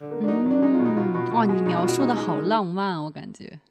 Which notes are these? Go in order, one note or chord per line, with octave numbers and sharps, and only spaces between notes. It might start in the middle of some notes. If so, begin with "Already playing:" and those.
Already playing: D3
A#3
D4
F#3 D#4
F#3 D4
G#3 D#4
F4
B2
D#4
B2 F4
B2
B2
G#3
B2 D#4
F4
B2
F#4
G#3 D#4
G#3
D#3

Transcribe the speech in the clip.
嗯，哇，你描述的好浪漫，我感觉。